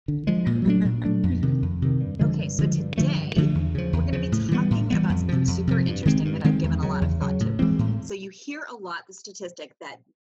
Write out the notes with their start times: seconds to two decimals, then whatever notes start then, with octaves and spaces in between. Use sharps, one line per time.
0.08 D3
0.27 F3 G#3
0.46 A#2
0.65 F#3 A3 D4
0.85 A#2
1.05 F#3 A3 D4
1.23 F2
1.42 C3 D#3
1.62 F2
1.82 C3 D#3
2.01 G2
2.19 D3 F3 G#3
2.39 G2
2.58 D3 F3 G#3
2.78 G2
2.98 D3 F3 A3
3.16 G2
3.36 D3 F3 A3
3.55 E2
3.75 C#3 F3
3.93 E2
4.12 C#3 F3
4.32 A2
4.52 E3 G3 B3
4.71 A2
4.90 E3 G3 B3
5.10 F2
5.29 C3 F3
5.47 F2
5.67 C3 F3
5.86 G2
6.05 D#3 G#3 C4
6.25 G2
6.44 D#3 G#3 C4
6.63 E2
6.82 C#3 F#3
7.01 E2
7.21 C#3 F#3
7.40 A2
7.59 E3 G#3 C4
7.79 A2